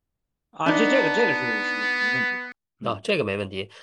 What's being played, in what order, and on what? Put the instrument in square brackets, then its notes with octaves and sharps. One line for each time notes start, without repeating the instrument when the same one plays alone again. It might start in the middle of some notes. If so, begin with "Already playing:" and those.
[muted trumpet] B3 [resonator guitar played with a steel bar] D4 D#4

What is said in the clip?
啊，这这个这个是是没问题的啊，这个没问题。